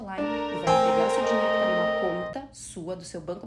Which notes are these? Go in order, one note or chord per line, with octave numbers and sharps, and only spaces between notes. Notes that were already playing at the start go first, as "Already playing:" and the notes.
A3 D4 A#4
C4 G5 G#5
D#5